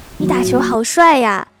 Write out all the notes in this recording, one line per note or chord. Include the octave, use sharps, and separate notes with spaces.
F#3
A#2